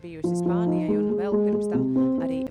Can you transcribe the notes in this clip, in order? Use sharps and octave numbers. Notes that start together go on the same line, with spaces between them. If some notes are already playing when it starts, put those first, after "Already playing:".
F3
F3
D#4
G#3
G#3
G#3
G#3
C3
C4
C4